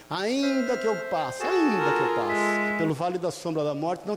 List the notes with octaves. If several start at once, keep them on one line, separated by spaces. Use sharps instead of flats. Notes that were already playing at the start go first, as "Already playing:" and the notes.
C5 E5 F6
F#4 G#4 A4 A5
F4 A#4
G#3 E5